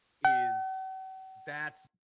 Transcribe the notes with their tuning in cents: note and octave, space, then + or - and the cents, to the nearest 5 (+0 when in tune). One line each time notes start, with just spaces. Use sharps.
F#5 +45